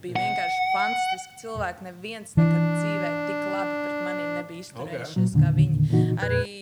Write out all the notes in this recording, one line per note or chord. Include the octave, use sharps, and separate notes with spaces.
F#5
E3 D4
A#2 F#3
E2 A#2 D3 D#3
A#2 C#3 E3 D#4 F#4
F2 A#2 B4 F#6 G#6